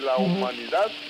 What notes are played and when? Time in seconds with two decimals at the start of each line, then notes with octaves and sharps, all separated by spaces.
0.17 G3
0.26 F3
0.34 G3